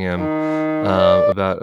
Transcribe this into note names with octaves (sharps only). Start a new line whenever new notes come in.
D#3
D5